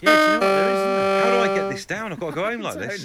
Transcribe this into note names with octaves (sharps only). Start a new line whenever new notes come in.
D#4
G3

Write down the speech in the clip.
Yeah, do you know what there is, isn't there? How do I get this down? I've got to go home like don't this.